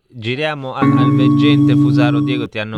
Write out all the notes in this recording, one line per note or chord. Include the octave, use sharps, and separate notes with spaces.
A#2 C#3 D4 C#6